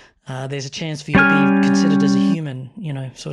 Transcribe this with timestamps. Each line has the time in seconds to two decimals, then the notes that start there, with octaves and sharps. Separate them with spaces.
1.15 G3 C#4 G#5 F6